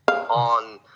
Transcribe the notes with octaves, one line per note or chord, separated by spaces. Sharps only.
F5